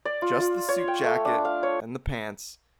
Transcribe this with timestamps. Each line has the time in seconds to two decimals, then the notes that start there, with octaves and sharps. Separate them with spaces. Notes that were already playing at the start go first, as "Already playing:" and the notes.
0.05 D5
0.22 F4
0.40 F4
0.69 C#5
0.88 G5
1.04 A3
1.25 D4
1.45 F5
1.63 C#5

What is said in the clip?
Just the suit jacket and the pants